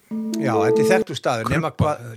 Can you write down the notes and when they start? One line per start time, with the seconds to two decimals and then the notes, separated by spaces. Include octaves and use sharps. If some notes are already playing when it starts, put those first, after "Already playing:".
0.11 A3
0.33 E4
0.54 A4
0.75 A3